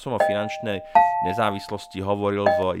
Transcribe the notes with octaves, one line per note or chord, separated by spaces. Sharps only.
D#5 G5
F5 A5
D#5 G5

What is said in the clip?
som o finančnej nezávislosti hovoril v